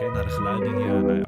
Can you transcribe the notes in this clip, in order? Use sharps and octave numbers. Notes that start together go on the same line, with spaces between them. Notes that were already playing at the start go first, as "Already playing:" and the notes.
Already playing: B4 D#5
D#2
G3
B4
B3 A#4 C#5
G3 D#4 G4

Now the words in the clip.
hè, naar de geluid, denk je, ja, nou ja,